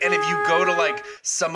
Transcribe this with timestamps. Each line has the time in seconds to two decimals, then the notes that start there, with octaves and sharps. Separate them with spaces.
0.01 G#4